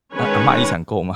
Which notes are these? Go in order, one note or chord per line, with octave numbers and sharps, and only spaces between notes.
D#3 G#3 C#4 B4 C#5